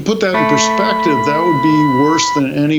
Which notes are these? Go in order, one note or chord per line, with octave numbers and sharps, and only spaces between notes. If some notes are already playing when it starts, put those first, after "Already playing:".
A3 B5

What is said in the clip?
put that in perspective, that would be worse than any